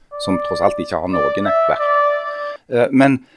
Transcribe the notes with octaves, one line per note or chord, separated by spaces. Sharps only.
D5
D5
E5
D5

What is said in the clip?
som tross alt ikke har noe nettverk. Uh, men